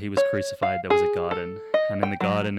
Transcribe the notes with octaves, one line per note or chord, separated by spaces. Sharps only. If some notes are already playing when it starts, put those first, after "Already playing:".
C#5
F5
G#4
A4
D#5
G5
F#3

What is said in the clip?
he was crucified, there was a garden, and in the garden